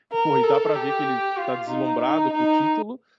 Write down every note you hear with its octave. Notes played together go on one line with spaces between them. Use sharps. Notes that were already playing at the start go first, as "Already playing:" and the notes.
A#4
A4
G4
F4
D#4
D#4
D#4